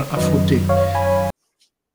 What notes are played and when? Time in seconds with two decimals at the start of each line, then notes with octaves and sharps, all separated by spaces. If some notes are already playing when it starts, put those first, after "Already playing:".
0.17 F#2 D#3 F#3 B4 D#5
0.69 C#5 F5
0.95 G#5 B5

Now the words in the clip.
a fauté.